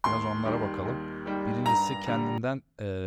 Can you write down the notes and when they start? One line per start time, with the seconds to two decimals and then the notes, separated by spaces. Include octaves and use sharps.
0.04 D#2 C6
0.45 D#3 G3
0.85 D#2
1.26 D#3 G3
1.66 G2 A#5
2.06 D3 G3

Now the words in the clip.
Biraz onlara bakalım. Birincisi kendinden